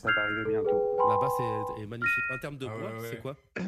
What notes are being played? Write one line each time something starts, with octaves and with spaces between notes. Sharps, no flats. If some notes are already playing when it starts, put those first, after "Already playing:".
E6 F6 G6 G#6 C7 F7
A4
G#4 B4 G5
B4 G5 G#5 B5 C6
F6 A#6 D#7